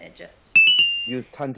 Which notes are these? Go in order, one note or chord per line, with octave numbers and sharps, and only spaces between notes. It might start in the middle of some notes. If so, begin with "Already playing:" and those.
E7
F#7
F7